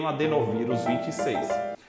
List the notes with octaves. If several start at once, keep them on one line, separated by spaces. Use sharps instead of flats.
A#2 A#4
A4
A#2
A#4
F3 D5 F5
E5 G5
A#2
G3 D5 F5
E5 G5
G3
D5 F5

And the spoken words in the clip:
o adenovírus 26.